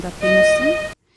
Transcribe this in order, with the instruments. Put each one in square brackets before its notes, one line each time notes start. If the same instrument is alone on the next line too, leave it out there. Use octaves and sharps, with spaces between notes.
[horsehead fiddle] D#5